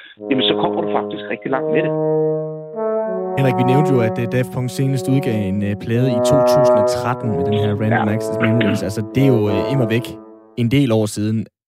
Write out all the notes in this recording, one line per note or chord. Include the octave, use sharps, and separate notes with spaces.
G#2
D#3
A3
F#3
F#3
B2
C#3
A2
G#2
A2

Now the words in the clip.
jamen så kommer du faktisk rigtig langt med det. Henrik, vi nævnte jo, at uh, Daft Punk senest udgav en uh, plade i 2013 med den her Random Ja. Access Memories. Altså, det er jo uh, immer væk en del år siden.